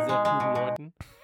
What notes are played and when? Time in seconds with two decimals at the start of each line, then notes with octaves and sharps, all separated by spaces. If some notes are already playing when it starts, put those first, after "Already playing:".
Already playing: B2 D#4
0.09 G#3
0.25 G#3
0.40 B2
0.55 B2